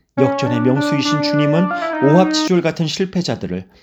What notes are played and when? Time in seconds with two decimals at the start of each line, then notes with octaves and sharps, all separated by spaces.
0.17 C#4
0.46 D4
0.76 D4
1.05 D4
1.71 F4
1.82 E4
1.93 D#4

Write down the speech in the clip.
역전의 명수이신 주님은 오합지졸 같은 실패자들을